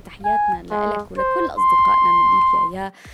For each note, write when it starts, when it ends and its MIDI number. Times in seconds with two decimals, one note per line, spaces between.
0.24 0.53 80
0.70 1.00 56
1.17 1.46 72
1.58 2.66 84